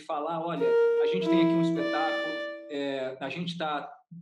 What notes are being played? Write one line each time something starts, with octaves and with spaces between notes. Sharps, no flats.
A#4
E4
D5